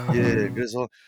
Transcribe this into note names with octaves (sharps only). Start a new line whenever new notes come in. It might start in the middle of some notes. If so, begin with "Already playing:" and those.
Already playing: B2
A2 F3 G#3 C#4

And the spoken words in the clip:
예, 그래서